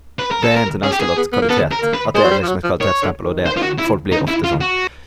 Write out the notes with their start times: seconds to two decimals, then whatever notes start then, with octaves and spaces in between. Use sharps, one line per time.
0.19 B4
0.31 A#4
0.44 A4
0.56 A#4
0.83 C#4 G#4
0.93 G4
1.01 B3 G#4
1.17 B3
1.33 B3
1.42 A#3
1.49 B3 A4
1.72 A#4
1.83 A#3
1.94 B4
2.15 G#3 C5
2.24 F#3
2.31 G3
2.43 F3
2.48 F#3
2.64 F3
2.80 D#3 C#5
3.02 D3
3.24 D#3
3.46 C5
3.57 F4
3.63 F#4
3.78 E4
4.12 D#4
4.28 E4
4.44 F4
4.61 F#4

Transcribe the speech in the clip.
det er en tendens til at kvalitet At det er liksom et kvalitetsstempel, og det folk blir ofte sånn